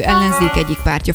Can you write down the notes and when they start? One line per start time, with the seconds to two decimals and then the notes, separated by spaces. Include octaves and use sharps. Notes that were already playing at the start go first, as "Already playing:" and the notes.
0.09 F#4
0.30 C#4
0.41 D4